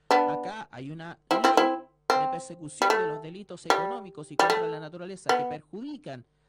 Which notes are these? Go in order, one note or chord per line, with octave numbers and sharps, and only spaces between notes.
B3 D4
C4 E4
C4 E4
C4 E4
C4
G3
A3
G3
G3
A3
B3